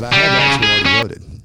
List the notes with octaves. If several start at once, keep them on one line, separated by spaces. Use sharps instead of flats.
G3
C#3
G#4
C#4